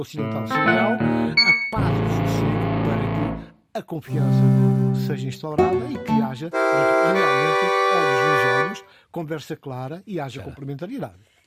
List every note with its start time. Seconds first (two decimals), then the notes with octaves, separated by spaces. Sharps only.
0.19 A2
0.51 C4 A4
0.65 A#2 A3 F#5
1.00 D#2 A#2
1.37 A#3 C#7
1.76 A1 C#3
4.09 C3 G3
5.58 F#4
5.73 B2
5.95 B4
6.08 A3
6.53 E4 G4 A#4 C5
7.14 G4 B4 D5 B5 C#6 D6